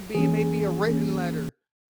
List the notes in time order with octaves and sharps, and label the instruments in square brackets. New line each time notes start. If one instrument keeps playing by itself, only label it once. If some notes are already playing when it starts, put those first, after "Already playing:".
[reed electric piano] E3 A#3 C#4 G#4
E3 A#3 C#4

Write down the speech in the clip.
be. It may be a written letter,